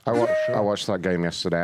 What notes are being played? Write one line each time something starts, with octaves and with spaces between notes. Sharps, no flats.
D4
F4
D#5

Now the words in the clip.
I, wa- for sure. I watched that game yesterday.